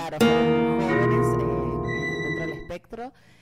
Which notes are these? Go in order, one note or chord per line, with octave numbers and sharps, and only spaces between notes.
E2 D#3 A#3
B1 E4 F4 G#4
B6